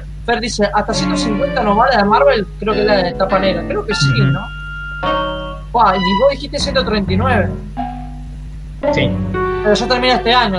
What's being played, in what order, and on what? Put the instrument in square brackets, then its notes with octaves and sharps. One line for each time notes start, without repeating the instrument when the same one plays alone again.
[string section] C#3 F#3 C#4 D4 F4
F3 D5
[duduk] G#4
[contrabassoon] C2 [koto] B2 A5
[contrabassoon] C2
C#2
[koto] D4 D#4
[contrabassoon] A2
[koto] A5 [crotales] F6 F7
[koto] F#3 D#4 [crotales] C#6 G7
[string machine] B5
[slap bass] B1 E2 A#2
[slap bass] F1 C#2 F3 [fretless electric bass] F#2
[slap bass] B2 G#3
[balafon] B3 F5 F#5
[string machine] E2 G2 F#3 [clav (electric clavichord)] C#4 D4 [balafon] D5
[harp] F#4 [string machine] G4 G5 A5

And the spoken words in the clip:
Fer dice, hasta 150 no vale de Marvel, creo que es la de tapa negra. Creo que sí. ¿no? Buah, y vos dijiste 139. Sí, Pero ya termina este año